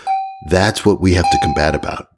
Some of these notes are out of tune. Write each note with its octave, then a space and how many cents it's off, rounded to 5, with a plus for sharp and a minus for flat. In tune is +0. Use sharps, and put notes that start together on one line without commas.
G5 -25
G5 +25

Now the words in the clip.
That's what we have to combat about.